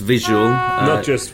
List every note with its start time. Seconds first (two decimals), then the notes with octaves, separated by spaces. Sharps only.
0.25 F#4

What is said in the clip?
visual. Uh, not just